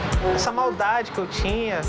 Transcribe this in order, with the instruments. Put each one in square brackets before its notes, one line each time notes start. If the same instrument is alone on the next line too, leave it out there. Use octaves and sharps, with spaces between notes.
[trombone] F#4 [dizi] C#5
[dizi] F4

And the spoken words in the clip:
essa maldade que eu tinha.